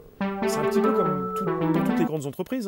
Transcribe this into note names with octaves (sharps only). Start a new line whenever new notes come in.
G3
A3 G4
A3
A3 G4
A3 G4
G3 A4
A4
F#3
E3 F#4
E3 D#4
G3 C4
A3 B3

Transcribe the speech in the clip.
c'est un petit peu comme pour toutes les grandes entreprises.